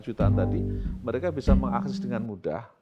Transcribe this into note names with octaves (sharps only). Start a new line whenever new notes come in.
G1
F#2
F3 G3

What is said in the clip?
jutaan tadi, mereka bisa mengakses dengan mudah